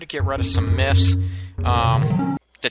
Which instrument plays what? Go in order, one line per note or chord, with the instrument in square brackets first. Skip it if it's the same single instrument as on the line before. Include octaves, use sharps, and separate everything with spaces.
[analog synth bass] F#2
F#2
F#2
F#2
F#2
F#2
E2
F#2
A2
B2
C#3
D#3
F#3
C#4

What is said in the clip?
to get rid of some myths, um, the